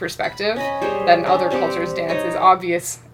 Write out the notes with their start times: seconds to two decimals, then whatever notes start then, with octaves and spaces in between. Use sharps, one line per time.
0.24 B5
0.56 C#4 D#5 B5
0.82 G3 G#4 C5 C#5
1.26 C#4 D4
1.50 G3 C4 G4 F#5
2.09 D#4 C#5 D#5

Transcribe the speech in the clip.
perspective. That in other cultures, dance is obvious,